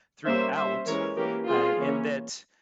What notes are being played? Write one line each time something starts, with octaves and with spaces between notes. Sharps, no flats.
G3 A#3 C#4 C5 E5
G3 C#4 C5 E5
E3 G#3 C#4 A#4 C#5
E3 A#3 C#4 G4 A#4
G3 C4 F4 G#4
E3 A#3 C#4